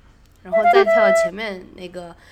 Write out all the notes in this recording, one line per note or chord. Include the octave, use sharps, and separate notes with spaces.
E5
F5
G4
E5